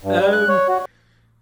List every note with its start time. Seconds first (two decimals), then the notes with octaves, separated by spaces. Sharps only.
0.03 G2
0.19 G3
0.33 F#6
0.48 C#5
0.68 F#4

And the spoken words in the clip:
Um,